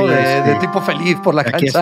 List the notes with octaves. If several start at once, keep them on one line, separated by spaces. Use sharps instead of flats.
F4 C5
G3